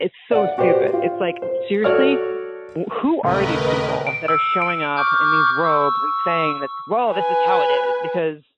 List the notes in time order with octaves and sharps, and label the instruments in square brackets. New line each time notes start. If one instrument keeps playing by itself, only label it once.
[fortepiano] D5 F#5
F#4 G4 B4 C5 D5
F4
C5
F#4 A4 C#5 D5 F6
[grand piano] D#1 C#2 A3 [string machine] A#4 B4 D#5
[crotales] D7
E6
D7
[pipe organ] C#6 D6 F6 G6
C#6 E6
[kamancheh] B4 G#5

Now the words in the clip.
It's so stupid. It's like seriously, who are these people that are showing up in these robes and saying that well, this is how it is because